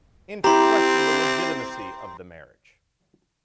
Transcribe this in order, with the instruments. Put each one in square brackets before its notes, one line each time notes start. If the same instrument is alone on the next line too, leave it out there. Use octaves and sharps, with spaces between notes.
[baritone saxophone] C4 [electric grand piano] E4 G4 [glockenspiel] A#5 C6